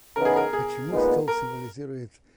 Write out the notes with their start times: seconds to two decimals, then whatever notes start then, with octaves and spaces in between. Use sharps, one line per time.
0.16 C#3 E3 B3 D#4 A#4
0.25 G#4
0.36 A#4
0.53 G#4
0.90 A#2 G#3 B3 D#4
1.28 A#4